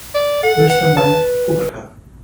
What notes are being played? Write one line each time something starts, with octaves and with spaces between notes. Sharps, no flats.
D5
A4 F#5
A4
B4 F#5
B4
B4 A5